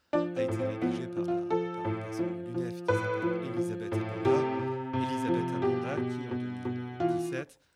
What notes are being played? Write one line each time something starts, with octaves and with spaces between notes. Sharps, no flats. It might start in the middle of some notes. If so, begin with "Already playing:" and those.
F3 D4
C4
A2
C4
F3 B3
F3
F4
F3 A4
A2
F3
F3
A2 B4
F3
F3
A2
C3 G4
C3
C3
F3
B2 G4
B2
B2
B2
E3 F4